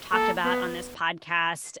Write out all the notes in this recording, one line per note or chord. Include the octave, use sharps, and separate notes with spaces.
A#3 A4
B3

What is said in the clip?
talked about on this podcast.